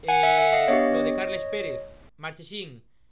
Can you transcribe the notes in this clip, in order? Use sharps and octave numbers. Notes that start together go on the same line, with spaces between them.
F#5 G#5
E5 F#5
E5 F#5
D#5 F5
B3 D4 G4 C#5 D#5